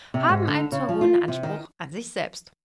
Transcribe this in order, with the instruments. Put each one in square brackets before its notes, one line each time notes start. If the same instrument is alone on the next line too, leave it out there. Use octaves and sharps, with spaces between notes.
[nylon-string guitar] C3
G#2
D3
C#3
F3
F4
C3
D#3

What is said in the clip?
haben einen zu hohen Anspruch an sich selbst.